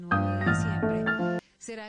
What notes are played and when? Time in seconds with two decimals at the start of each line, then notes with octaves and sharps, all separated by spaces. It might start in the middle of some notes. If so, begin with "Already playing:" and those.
0.11 G2 D#6 G6
0.41 A#6
0.46 A1 F6 A6
0.82 A3
1.06 F6 A6
1.19 F3